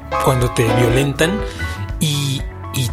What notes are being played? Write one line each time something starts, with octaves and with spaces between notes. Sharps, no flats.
C5 E5 G#5 C6 C#6 D#6
C4 D4 E4 B4 C5 F#5
G4 B4
F#6 B6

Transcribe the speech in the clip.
cuando te violentan y,